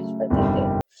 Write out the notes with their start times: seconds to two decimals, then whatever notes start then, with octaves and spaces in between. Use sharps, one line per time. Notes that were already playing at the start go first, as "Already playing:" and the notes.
Already playing: C#3 F#3 A3
0.30 G1 F2 C3 D#3 G3